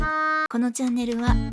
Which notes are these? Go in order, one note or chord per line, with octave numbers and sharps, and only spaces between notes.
D#4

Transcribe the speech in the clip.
このチャンネルは